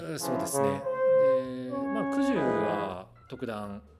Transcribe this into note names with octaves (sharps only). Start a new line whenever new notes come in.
C#3 E3 F3
C#3
C5
C#4 C#5
E3 F3 G#3 D#4 G#4 B4